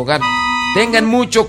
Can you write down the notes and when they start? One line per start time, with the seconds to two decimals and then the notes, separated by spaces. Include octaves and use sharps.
0.21 B3 A#5 B5 D#6
0.91 D4 D5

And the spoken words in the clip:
hogar. Tengan mucho